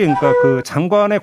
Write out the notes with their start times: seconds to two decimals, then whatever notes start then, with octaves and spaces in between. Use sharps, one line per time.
0.08 G5
0.15 B5
0.22 B4